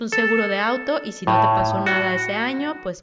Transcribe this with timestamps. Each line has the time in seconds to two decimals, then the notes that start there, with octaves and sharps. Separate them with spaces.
0.12 A4
1.27 A2
1.86 F#4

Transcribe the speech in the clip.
un seguro de auto y si no te pasó nada ese año, pues